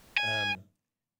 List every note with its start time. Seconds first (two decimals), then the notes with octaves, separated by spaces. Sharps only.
0.17 G#5